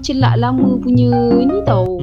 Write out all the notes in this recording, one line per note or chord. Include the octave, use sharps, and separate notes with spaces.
A#2
G3 C#4 F4
A#2
G5
G3 C#4 F4 F5
D#5
A#2 C#5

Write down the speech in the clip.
celak lama punya ni tau.